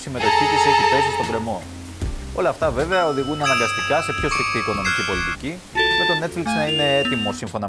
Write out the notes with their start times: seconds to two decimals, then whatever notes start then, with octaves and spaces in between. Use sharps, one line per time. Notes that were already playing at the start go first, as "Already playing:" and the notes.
0.18 G#4 A4 A5 A#5
2.92 E6
3.44 D#6 E6 G#6 D7 E7
4.31 C#6 D6 C#7 D7
4.85 F6 F#6 G#6 C7 E7
5.75 F4 F#4 A4 A5
6.46 A3 F5 G#5
6.67 E4 A#4 F7
7.05 B3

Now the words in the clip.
συμμετοχή της έχει πέσει στον κρεμό. Όλα αυτά βέβαια οδηγούν αναγκαστικά σε πιο σφιχτή οικονομική πολιτική, με το Netflix να είναι έτοιμο σύμφωνα